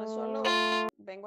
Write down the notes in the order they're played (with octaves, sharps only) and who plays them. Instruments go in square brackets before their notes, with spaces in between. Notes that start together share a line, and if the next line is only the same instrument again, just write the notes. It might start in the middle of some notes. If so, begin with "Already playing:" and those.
Already playing: [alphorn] A3
[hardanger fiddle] F4